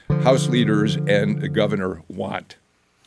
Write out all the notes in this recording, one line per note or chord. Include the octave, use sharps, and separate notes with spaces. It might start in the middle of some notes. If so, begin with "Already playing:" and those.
D3 F3